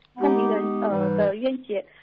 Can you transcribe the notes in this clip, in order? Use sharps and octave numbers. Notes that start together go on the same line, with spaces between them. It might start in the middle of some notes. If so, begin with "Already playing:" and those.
G#3 B3 D#4 G4
G#3 B3 D#4 G4
G#2 E3 G3